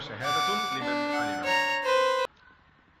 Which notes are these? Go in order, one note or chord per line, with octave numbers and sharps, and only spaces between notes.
F#5 D6
D4
F#5
C#5 A#5
B4 C5